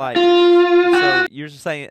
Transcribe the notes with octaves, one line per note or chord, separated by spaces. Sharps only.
F4
F#4